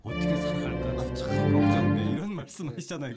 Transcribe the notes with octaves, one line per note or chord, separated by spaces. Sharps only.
D2 D3 F3 D5
C2 B2 C5
G#1 G2 D3 F3 G4
F4